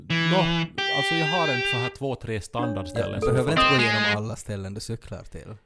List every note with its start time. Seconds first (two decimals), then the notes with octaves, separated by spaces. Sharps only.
0.10 E3
0.78 G4
2.59 D4 C#5
2.96 D5
3.22 A4
3.57 C4 D#5 D#6
3.79 G#3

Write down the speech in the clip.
Nå, alltså jag har en så här två, tre Ja, standardställen du som jag behöver inte gå igenom alla ställen du cyklar till.